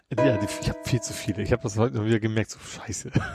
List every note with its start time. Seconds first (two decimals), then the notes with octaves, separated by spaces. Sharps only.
0.17 D#4 E4 B4